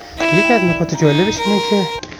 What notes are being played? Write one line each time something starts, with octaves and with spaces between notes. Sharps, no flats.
E4
D#4
A#4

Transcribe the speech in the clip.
یکی از نکات جالبش اینه که